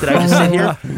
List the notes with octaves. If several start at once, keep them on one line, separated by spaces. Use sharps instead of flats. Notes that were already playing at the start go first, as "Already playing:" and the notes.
F3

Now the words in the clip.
did I just sit here?